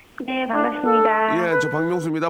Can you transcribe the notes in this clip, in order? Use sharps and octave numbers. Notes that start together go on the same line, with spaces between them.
D4
A4
B4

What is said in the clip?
네, 반갑습니다. 예, 저 박명수입니다.